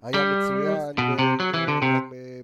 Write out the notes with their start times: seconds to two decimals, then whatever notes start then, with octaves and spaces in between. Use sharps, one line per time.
0.14 G3
0.98 B2
1.19 C3
1.40 F#3
1.54 E3
1.68 D3
1.82 C3